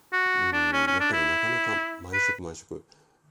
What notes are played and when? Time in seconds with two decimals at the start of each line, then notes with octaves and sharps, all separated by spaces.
0.13 F#4
0.53 D4
0.73 C#4
0.87 C#4
1.00 D4
1.12 E4
2.13 B4